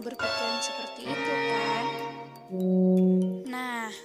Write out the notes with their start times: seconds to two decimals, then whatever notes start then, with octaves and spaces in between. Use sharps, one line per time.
0.19 C#5 E5 A5 F6
1.05 C#3 A#3 A#4
2.52 F#3